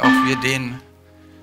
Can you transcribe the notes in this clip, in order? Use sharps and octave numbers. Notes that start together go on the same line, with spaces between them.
C4 D6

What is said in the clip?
auch wir denen